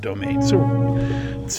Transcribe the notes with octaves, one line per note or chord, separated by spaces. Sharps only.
C2 A#2 C#4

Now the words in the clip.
domain. So it's